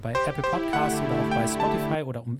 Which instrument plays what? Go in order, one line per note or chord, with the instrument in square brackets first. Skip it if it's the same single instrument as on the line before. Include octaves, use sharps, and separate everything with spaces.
[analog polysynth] G4 [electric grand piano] C5
[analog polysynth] G4
[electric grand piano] C5
[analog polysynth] E4
[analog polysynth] A3 [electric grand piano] F#5
[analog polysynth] D3
E4
[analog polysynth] A3 [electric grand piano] G5
[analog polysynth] E4
[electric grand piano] A5
[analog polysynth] E4